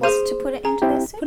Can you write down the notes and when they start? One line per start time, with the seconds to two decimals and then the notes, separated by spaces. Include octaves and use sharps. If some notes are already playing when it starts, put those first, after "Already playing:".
0.03 G#4 C5 D#7
0.65 G#4 A#5
0.82 C4 E4 G4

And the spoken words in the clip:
Was to put it into their super.